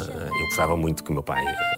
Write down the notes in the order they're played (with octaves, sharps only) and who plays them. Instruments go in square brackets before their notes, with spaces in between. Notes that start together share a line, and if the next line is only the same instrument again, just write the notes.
[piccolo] C6
A#5
G5
F5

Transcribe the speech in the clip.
Uh, eu gostava muito que o meu pai